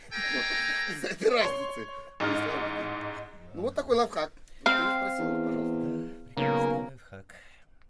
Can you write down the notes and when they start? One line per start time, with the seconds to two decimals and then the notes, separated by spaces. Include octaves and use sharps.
0.12 A#3 A4 G5 G#5 A#5
1.41 C#5 C6
2.20 A1 G#2 D#4 F6
4.66 C4 F5
5.19 E2
6.37 B1 C#3 A#3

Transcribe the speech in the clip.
Вот. Из-за этой разницы пресловутой. Ну вот такой лайфхак. Ты спросил, вот, пожалуйста. Да, прекрасный лайфхак.